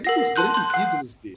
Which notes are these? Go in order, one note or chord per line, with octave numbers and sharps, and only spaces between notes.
A#4 F#5 A#6
A5 C6 F#6 G6
C6 G6
F#5 F#6